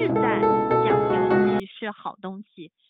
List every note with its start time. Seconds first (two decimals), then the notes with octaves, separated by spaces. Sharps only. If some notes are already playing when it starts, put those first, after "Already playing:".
Already playing: B2 E4
0.09 C#2
0.16 A4
0.30 G#3
0.43 A4
0.50 C#2
0.70 B2 A4
0.90 C#2 G#4
1.10 G#3 F#4
1.30 C#2 F#4